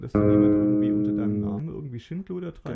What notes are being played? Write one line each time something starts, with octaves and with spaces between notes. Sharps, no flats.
G#2